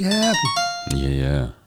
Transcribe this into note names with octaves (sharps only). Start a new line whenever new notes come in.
A5
B5
A#5
C#6
F5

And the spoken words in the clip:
you happy. Yeah, yeah,